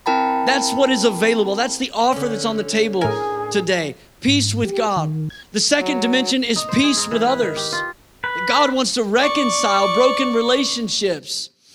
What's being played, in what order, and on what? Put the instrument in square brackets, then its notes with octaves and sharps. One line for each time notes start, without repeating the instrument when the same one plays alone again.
[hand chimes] C4 E4 A#4 G5 A5 B5
[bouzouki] D3 C#4
[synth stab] A2 A#4 [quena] G#4 [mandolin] G#5
[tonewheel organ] G#2
G4
D#3
G#6
[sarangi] F#3
[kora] D#4
C5
G#4
G#2
E3
B4
D#3
G4
F4
[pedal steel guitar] B4
[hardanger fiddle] D5 C#6